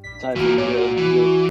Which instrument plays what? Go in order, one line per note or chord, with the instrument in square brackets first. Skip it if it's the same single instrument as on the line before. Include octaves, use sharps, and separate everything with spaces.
[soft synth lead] B6
[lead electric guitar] E3 A#3 [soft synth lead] F#4
[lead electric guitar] A#2 [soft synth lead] C#5
[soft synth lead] F#4
[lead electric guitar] E3